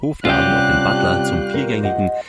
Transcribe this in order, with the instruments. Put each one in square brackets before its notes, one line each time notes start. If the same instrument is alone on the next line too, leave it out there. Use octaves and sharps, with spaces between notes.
[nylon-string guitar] C3 C#4 [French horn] G3 [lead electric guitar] F4 G4 [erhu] F#6
[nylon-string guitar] A#4
D#5 F#5